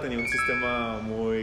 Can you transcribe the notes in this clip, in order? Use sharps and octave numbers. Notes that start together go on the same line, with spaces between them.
C#7
D7
G#6
E6
D7